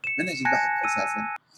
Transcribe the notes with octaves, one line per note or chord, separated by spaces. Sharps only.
C#7 E7
G#5 A5 F#6 G#6 A#6 C#7
E6 D#7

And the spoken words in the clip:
منهج البحث أساسا.